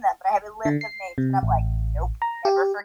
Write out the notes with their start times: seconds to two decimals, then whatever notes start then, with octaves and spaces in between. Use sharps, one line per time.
0.65 D3
0.81 C7
1.18 C3
1.43 A1
2.22 A#5
2.45 G4